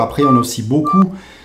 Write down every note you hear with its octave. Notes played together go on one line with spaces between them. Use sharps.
D6
D6